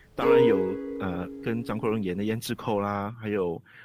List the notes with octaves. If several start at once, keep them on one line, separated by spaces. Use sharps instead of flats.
C#4 E4 G#4 A#4 B4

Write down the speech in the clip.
当然有呃跟张国荣演的胭脂扣啦，还有